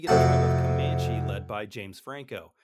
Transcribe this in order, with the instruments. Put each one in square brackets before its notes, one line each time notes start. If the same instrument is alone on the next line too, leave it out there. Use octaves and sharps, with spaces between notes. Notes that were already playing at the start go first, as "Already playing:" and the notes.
[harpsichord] F2 C3 A3 F#4 A5